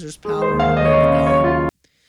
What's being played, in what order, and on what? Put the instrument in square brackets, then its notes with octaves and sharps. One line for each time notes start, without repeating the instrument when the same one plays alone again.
[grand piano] G#3
C5
D#2
F5
D#2 D#5
C#5
D#5
C#3
F#3 C#5
F4